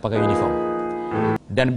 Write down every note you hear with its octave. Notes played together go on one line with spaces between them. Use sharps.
F3 A#3 D#4 G#4 B4
A2 E3 A3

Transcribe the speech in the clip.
pakai uniform. Dan